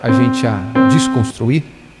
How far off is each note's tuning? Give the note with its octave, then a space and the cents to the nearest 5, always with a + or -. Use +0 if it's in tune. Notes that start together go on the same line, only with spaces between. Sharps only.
C4 +0
C4 +0